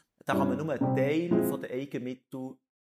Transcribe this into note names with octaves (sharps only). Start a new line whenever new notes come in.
G2 G3 C#4 E4
C3 G3 C4 G4
F3 G#3 C4 E4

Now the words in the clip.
Da kann man nur einen Teil von der Eigenmittel,